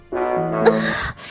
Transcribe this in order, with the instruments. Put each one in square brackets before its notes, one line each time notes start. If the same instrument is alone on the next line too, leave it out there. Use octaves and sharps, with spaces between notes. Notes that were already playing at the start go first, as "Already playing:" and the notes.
[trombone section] B1 B2 [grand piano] F#4
[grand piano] E3
[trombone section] A2
[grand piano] A3